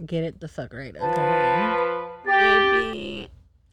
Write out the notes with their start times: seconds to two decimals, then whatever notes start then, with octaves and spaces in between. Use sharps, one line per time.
1.01 F3 B4 A5
2.27 G4 A6